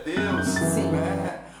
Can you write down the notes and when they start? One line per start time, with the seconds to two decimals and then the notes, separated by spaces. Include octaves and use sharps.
0.16 F#2 F#6
0.30 F#2 F#6
0.38 G6
0.46 F#2
0.56 E3 A6
0.77 F#2
0.91 E3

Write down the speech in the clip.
Deus, Sim. né?